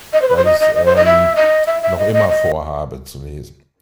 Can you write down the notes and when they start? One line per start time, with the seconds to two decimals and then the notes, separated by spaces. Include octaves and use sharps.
0.13 D#5
0.22 C5
0.29 B4
0.37 C5
0.45 D#5
0.60 D#5
0.75 D#5
0.86 C5
0.96 D#5
1.05 E5
1.36 D#5
1.67 E5
1.83 E5
1.99 D#5
2.13 D#5
2.29 D#5